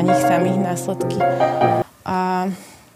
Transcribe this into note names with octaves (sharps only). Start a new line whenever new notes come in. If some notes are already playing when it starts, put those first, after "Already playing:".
Already playing: C3 D#3
C#5 F5
C#5 F5
C3 F3
C3 F3
C#5 F5
D#5 G5
A#2 F3 D#5 G5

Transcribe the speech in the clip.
nich samých následky. A